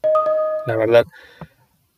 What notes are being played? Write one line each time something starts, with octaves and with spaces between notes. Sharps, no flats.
D#5
D#6
D#5